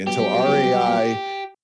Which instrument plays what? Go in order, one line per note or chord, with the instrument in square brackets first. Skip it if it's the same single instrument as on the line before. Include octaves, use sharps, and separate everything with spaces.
[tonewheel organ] F#3 G3 B3 [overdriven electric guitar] G4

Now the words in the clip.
And so our AI